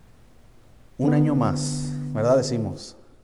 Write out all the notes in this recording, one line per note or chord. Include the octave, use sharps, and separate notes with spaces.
D3 B3